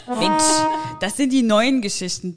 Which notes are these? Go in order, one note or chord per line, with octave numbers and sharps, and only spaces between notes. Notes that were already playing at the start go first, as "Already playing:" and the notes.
B3
A3
D#4